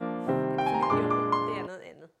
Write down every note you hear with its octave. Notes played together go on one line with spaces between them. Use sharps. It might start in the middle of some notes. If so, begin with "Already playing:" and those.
Already playing: F3 A#3 D4
C3 D#3 G3 C4
G5
G#5
A#5
C6
A#2 G#3 D4 D6
D6
C6